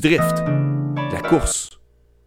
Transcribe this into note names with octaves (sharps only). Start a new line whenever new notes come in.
E3 A3 B3 D#5 D#6 A#6
C#3 D4
C#5 D5 A5 B5
F#4 G4 A#4 D5 E5 F5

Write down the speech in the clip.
drift. De la course.